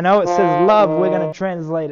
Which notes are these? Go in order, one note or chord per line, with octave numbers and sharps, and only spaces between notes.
F3
D#3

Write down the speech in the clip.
know it says love, we're going to translate